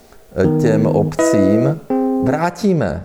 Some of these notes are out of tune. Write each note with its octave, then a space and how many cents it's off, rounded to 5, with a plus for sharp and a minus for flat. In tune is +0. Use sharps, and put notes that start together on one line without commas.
D#3 +0 B3 +0
E4 +0 B4 +0 D#5 +30
C4 +0 G#4 -20